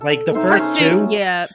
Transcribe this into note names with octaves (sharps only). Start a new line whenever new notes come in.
A4
C3 D#4 C5 E5
B3 C#4
F#3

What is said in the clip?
Like the well, first two, two, yeah.